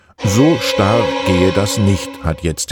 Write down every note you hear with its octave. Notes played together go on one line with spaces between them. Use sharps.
C#4 B4 C5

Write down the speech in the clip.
So starr gehe das nicht, hat jetzt